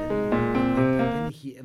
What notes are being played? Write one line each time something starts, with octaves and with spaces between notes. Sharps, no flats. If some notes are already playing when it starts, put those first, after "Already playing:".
Already playing: D#4
G#3
A#2
C4
C3
A#3